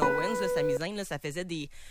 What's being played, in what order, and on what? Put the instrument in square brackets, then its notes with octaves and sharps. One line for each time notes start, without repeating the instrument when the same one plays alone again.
[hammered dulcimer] B4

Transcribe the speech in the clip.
Owens, là, sa misaine, là, ça faisait des